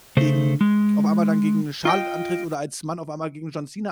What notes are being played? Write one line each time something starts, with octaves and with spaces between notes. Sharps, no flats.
C#3 A3 C5
G#3
F4 D#5 G5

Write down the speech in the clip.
gegen, auf einmal dann gegen Charlotte antrittst oder als Mann auf einmal gegen John Cena